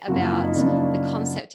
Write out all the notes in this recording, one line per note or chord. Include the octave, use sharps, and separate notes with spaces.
F#2 C#3 F3 A#3 F#4
F4
E4
D#4
F#2 C#3 F3 A#3 D4
D4